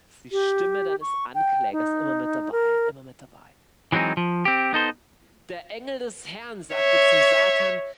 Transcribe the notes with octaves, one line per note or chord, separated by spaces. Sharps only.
G4
C#6
G5
D#4
A#4
E3 F#3 G#3 C4 D#4
F3
C4 G4
B3 D#4 A4 C5
C#5 E5